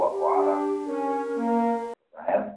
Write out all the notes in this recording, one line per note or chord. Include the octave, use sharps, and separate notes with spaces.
G4
D4 G4
C#4 A#4
A#3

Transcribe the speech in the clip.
wa ala kulli syai'in. Ayat